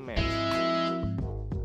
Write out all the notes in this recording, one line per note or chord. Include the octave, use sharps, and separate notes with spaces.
F3 G#3 C4 E4 E5